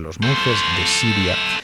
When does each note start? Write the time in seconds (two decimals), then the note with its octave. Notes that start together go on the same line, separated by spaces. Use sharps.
0.23 A4 C5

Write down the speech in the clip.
los monjes de Siria,